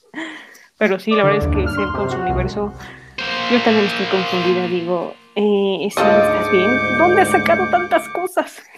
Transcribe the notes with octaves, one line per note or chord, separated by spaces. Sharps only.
D5
D3
D#2
G2
F6
C6
C3
F#4
C2
A#3 C5
D2 G#2 F4 A4 D#5 D6 G6 C#7